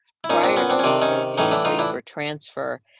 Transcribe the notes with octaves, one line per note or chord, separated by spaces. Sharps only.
E4
A#2 C#4 D#4
C4 D4
B3 C#4
C4 D4
C#4
C3 D#3 C4 D4
C#4 D#4
A2 E3 C#4 D#4
D4 E4
D#4 F4
D4 E4